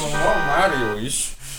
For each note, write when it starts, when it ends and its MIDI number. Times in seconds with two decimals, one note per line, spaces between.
0.13 0.93 67
0.13 0.93 71
0.13 0.93 79
0.13 0.93 82
0.13 0.93 87